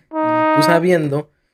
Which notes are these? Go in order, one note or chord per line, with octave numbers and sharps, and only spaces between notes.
D#4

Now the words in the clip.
Y tú sabiendo